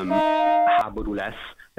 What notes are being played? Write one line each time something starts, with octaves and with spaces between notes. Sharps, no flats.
D#4 E5
E5
F5